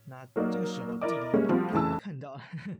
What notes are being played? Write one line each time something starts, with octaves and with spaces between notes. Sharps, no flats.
F#3 A#3 D#4 D5
E4 A#4 D5 D#5 D6
G3 G#3 A#3 C#4 E5
F3 G3 C4 F4 F#4
F1 C#3 E3 A5 E6